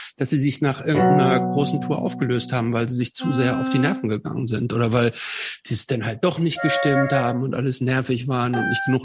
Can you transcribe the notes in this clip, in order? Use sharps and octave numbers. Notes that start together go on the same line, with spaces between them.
B2 F#3
C4
C#5 D#5 F5
G5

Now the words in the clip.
dass sie sich nach irgendeiner großen Tour aufgelöst haben, weil sie sich zu sehr auf die Nerven gegangen sind oder weil sie es dann halt doch nicht gestimmt haben und alles nervig waren und nicht genug